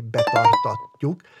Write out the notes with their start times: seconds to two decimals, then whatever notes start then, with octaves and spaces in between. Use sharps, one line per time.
0.18 D5
0.27 A5
0.36 F5
0.44 A#4
0.53 B5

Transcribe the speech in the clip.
betartatjuk,